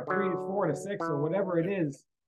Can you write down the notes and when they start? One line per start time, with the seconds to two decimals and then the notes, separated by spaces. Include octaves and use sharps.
0.07 D3 F#3
1.00 E3